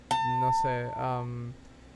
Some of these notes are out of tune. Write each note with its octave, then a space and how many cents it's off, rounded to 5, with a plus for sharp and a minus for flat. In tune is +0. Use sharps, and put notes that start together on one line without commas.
A5 +35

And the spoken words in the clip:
no sé, um,